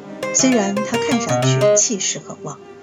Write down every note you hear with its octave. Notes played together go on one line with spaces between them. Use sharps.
C5
E3
F4
C5
A#4
A#3
B2
C3
G#3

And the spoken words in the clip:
虽然她看上去气势很旺，